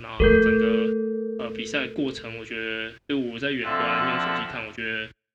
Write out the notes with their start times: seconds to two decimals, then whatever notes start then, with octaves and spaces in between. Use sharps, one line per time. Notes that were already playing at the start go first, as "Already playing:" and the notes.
0.20 A3 A4 A#4 G6
3.63 D3 F3 C4 A4 E5 F#6